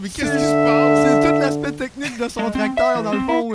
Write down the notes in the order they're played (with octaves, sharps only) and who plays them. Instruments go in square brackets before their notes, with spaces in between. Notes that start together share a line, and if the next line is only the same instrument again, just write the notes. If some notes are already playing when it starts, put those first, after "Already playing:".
[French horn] D3 [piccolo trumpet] E5
[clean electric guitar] G#3
C4
E5
E3
C4
E4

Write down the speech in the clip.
Mais qu'est-ce qui se passe? C'est tout l'aspect technique de son tracteur, dans le fond.